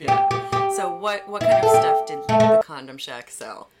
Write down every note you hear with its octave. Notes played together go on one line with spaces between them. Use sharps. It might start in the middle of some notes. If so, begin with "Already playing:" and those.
G4
G4
G4
E4
G4
A4
G4
A3
A3